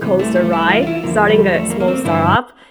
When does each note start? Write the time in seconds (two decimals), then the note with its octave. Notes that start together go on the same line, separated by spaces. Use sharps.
0.02 C2 C3 E3
0.19 A3
0.35 A3
0.53 E4
0.70 F4
0.83 F4
0.87 E4
1.03 E2 D3 F3 A#3
1.29 G3
1.54 A3
1.70 A#3
1.80 A#3
1.88 C4
2.05 G2 D3 F3 E4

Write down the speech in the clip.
coaster ride, starting a small startup